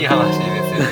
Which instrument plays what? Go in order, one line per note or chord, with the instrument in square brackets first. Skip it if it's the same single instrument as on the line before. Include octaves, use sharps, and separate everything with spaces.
[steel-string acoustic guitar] F#2 [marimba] D#3 [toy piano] D#4 [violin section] C5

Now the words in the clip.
いい話ですよね。